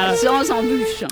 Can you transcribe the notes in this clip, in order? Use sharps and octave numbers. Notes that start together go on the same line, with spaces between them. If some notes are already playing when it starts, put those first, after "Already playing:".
Already playing: A#4
A4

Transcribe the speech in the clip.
Voilà, Sans embûche.